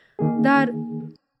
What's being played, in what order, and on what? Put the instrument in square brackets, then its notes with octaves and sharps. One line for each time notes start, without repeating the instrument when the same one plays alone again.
[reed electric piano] D#3 A#3 G#4